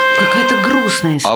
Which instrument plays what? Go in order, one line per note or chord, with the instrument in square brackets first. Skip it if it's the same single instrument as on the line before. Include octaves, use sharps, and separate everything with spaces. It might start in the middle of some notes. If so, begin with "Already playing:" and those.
Already playing: [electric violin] C5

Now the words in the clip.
Какая-то грустная история.